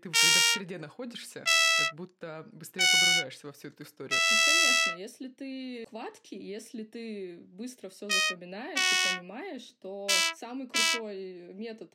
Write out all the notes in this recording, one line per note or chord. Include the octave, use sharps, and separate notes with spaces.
A#4
E5
F#5
E5
D#5
F#4
E4
E4